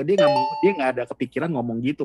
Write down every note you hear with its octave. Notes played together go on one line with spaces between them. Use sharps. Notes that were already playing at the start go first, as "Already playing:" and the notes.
D5
G#5
A5